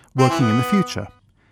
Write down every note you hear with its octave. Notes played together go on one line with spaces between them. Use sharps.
C4
E3
B3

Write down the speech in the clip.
working in the future.